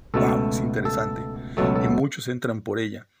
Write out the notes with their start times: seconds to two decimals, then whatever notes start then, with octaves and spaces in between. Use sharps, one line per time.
0.14 C#2 B2 A3 A4
0.85 A4
1.57 C#2 B2 F#3 A3 A4
1.76 A4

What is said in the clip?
¡Wow! Es interesante. Y muchos entran por ella.